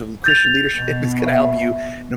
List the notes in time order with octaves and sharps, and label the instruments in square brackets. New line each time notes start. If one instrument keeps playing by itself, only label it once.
[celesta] G6 A6 F7
[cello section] B2
[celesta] E5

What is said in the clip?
of Christian leadership is going to help you no